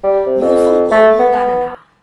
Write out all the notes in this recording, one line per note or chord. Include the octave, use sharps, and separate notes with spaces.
G3
C3
F2
A3
B3